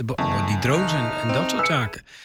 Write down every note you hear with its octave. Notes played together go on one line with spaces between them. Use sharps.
F#1 E2 A3 G#5
D#4 F#5 F6
C4
G#4 B4 E6 C#7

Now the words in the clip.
die drones en, en dat soort zaken.